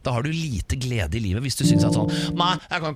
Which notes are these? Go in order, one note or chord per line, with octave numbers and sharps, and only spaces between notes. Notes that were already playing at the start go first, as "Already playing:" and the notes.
D#3 F3 D4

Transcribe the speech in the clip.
Da har du lite glede i livet hvis du syns at sånn Nei, jeg kan